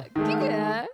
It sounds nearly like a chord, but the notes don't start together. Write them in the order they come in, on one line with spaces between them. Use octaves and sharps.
D#3 G#3 A3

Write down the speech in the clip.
weá? ¿Qué weá?